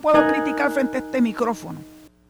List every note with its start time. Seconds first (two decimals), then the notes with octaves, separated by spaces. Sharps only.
0.14 D#4 A#4 G#5 F#6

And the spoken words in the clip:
puedo criticar frente a este micrófono